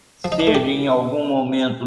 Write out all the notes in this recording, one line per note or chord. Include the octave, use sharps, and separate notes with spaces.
F3
D#4
D4
A3
G4